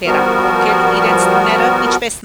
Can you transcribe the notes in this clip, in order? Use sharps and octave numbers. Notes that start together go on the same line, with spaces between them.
F3 G3 B3 F#4 A#4